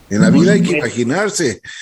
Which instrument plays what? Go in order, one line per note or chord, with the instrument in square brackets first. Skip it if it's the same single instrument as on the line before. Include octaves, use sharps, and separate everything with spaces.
[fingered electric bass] E3 F3 G3 A#3